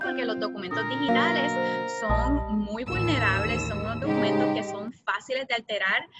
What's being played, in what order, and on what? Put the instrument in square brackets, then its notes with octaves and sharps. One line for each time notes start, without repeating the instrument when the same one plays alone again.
[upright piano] C4 F4 F5 [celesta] G6
[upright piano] A#2 D3 [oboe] A#4 [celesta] D#6
[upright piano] B2 D3 F#3 [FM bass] A#3 [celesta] F5
[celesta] C5
[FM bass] A#1 [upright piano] G3 [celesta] D#5 A5 D#6
[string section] A1 D#2 E6
[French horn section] G#2 C#3 D#4 [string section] G#3 G4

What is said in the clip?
Porque los documentos digitales son muy vulnerables, son unos documentos que son fáciles de alterar,